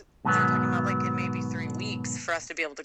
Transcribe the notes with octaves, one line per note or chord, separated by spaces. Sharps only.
G#2 B2 D#3 E3 F#3 B3